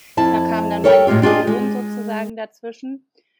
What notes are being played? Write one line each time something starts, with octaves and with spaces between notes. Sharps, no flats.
F2 E4 A5
A4 A#4 C#5 E5 F#5 G5
A2 G#3 C#4 F4 G4
D4 F4 G4 G#4 D#5
G#3